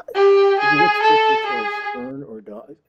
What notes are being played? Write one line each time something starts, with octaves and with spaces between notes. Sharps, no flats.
G4
G#4
A4
G#4